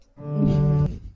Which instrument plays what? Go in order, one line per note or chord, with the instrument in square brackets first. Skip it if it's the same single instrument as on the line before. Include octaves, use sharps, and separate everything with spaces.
[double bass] D3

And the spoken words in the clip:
Mm,